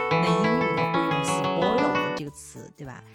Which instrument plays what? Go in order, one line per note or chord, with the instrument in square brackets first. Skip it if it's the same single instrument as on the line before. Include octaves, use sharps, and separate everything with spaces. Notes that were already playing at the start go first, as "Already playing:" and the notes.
Already playing: [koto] B3 F#4 A4
E3
A3
E4
A4
E3
C#4
G#4
F#3
F#3
B3
D4
F#4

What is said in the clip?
那英语呢会用 spoil 这个词，对吧？